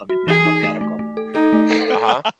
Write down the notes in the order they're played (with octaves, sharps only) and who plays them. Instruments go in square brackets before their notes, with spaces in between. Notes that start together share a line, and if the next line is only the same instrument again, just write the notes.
[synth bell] F#4
[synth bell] E3 [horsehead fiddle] G#4
[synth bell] D#4
A3
A3
A3
A4
[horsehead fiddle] D#4 [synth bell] A4
[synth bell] A3
A4
A4